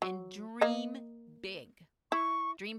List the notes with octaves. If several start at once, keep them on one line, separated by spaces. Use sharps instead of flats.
F#3
A#3 D#5
E4 C#6